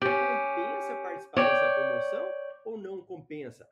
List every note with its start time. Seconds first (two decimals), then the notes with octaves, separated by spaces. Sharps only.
0.02 C#4 G4
1.36 C#5 D5 G5